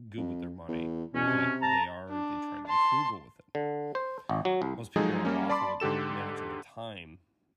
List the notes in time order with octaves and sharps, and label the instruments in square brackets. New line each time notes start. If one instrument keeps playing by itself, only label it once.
[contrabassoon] F2
E2
[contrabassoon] E2 [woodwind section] B2 C#4
[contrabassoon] C3
[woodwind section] A5 A#5
[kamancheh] D4
A5 C6
[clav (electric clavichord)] D3
C5
G#1
F#3
C2
[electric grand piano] F3 F#3 G#3 D#4 G#4 A4
G3 A#3 C#4
D5 A5 B5 C6 D6
G#2 D3 G4 A4 E7